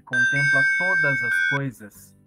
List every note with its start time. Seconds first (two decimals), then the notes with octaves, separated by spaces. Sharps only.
0.13 G6
0.36 C#7
1.32 F#6